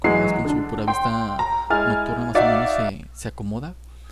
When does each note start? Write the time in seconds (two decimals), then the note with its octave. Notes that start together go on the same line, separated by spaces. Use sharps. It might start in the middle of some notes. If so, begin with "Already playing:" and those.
0.04 E3 F#3 G#3 C7
0.45 D3 D4
0.88 G5 C6
1.39 A#5
1.70 G#3 E4 G#5 F6 A6
2.35 D#4 F#4 D5 E5 F5